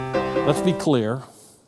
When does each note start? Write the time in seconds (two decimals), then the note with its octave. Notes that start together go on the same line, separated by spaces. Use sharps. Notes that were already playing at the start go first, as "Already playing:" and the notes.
Already playing: C3
0.14 C2 G4 C5
0.35 E3 G4 C5
0.56 G3